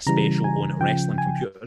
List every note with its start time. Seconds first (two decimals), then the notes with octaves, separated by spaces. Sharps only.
0.07 C#3 E3 G3 A#5
0.44 G#5
0.81 C#3 F3 G5
1.18 G#5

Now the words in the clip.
special on wrestling computer